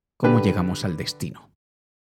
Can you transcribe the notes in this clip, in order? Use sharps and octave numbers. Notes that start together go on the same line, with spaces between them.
D3 G4 B4